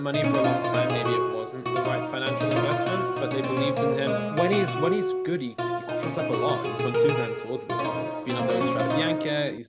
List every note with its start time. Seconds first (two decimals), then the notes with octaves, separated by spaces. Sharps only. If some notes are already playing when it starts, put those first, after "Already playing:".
0.14 D#4
0.24 C#4
0.34 D#4
0.44 F4
0.64 F4
0.74 D#4
0.90 G#4
1.05 F#4
1.66 F#4
1.76 F4
1.85 D#4
2.26 C#4
2.40 D#4
2.51 D#4
2.56 F4
2.71 F4
2.86 F#4
3.16 D#4
3.31 C#4
3.44 C4
3.57 C#4
3.77 A#3
4.07 G#3
4.37 F4
4.52 F#4
4.68 F#4
5.58 F4
5.89 D#4
6.03 C#4
6.19 D#4
6.33 F#4
6.48 F4
6.64 G#4
6.79 G#4
6.94 A#4
7.09 G#4
7.70 F4
7.79 C#4
7.85 D#4
8.29 C4
8.39 A#3
8.49 F#3
8.61 C#4
8.79 F4
8.90 D#4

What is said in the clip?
money for a long time, maybe it wasn't the right financial investment, but they believed in him. When he's when he's good, he, he offers up a lot. He's won two Grand Tours at this point. Been up there in Strade Bianche. He's